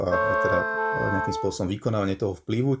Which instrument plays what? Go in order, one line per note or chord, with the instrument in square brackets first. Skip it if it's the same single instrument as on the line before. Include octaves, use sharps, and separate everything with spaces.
[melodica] A3 C5 [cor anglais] C#5
[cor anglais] A4